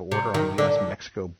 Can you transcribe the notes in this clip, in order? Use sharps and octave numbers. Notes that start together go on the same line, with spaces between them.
C3
D#3
D3